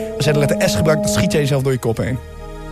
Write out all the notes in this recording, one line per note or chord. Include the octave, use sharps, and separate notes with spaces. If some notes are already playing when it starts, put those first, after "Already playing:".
Already playing: A3
G#3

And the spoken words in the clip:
Als jij de letter S gebruikt, dan schiet jij jezelf door je kop heen.